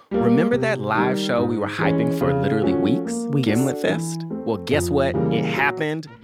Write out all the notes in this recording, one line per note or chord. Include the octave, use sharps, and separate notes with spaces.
G3 A#3
C3
D#3 G3
G#2
E3 G#3 C#4
C#3
F3 A3 C#4 F#4
A#3
D4 F#4 A4
E3
A3 C4
F2
C#3 E3 G3 A#3
F#3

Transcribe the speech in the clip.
remember that live show we were hyping for literally weeks? Weeks. Gimlet Fest? Well, guess what? It happened.